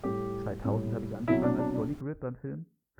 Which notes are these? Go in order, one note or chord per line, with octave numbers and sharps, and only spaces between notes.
A2 G3 G4
A2 G3
C2 B2 F#3 E4
D4
D4
D4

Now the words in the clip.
2000 habe ich angefangen als Dolly Grip beim Film.